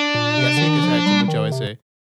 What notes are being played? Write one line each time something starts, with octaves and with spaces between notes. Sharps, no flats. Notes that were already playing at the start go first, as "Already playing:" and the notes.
Already playing: D4
A#2
C3
D3
D#3
F3
G3
D#3
C3